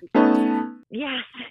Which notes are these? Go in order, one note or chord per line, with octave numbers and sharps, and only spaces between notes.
A3 B3 C#4 D#4 A5